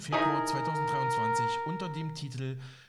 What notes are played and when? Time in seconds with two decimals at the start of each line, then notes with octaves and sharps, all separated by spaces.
0.13 D#4 E4 G#4 A#4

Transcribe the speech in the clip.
Februar 2023 unter dem Titel